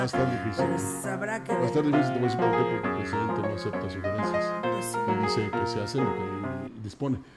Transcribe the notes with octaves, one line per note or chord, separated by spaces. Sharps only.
F#2 F4
C#3 F#3 A#3
C3
F3 A#3
C3 F4
F#4
F3 A#3
G#4
F#2 G#4
A#4
F3 G#3
C#5
F#2 C#5
D#5
F3 G#3
D#5
A#2 C5
A#4
F#3 A#3
G#4
A#2 A#4
F#3 A#3 G#4
C3